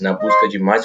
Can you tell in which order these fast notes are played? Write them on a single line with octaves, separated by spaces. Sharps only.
D#5 C5 C6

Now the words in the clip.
na busca de mais